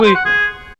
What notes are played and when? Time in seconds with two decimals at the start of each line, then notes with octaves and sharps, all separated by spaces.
0.05 C5
0.15 F#5
0.25 G#4